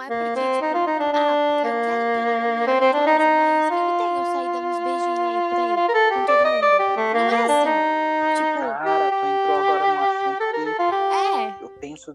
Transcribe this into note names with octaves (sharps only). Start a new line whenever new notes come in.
A#3
C4
D#4
F4
D#4
D4
D4
A#3
C4
C4
D4
D#4
D#4
F4
F4
A#4
A4
G4
D5
D#5
D5
G4
A3
A#3
A#3
D4
D#4
G4
G4
A4
A#4
A4
F4
G4